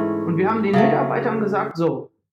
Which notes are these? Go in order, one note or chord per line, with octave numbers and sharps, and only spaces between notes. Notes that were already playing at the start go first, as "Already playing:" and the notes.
Already playing: G#2 E3 A3 C#4
C#3 F#3 A3